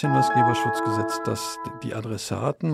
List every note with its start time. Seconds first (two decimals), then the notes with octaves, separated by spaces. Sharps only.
0.03 E4 G#5
0.21 A3
0.30 G#5
0.39 E4
0.57 A3
0.75 E4
0.91 E4
1.10 E4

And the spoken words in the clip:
Hinweisgeberschutzgesetz, dass die Adressaten